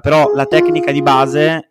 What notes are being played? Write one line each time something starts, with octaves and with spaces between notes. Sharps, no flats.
G#4
F4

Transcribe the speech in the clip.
Però la tecnica di base